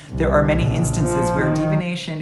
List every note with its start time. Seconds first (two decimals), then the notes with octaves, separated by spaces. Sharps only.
0.11 C2
0.58 A#1 C#3
0.99 F3
1.40 D#3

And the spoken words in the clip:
there are many instances where divination